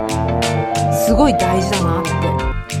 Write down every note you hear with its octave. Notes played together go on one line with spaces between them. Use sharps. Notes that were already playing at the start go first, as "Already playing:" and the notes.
Already playing: A2 E5
A#2
A2 G5
F5
D5
E5
A#2 F5
F5
C3 C6
E3 D6
C6
C3 A#5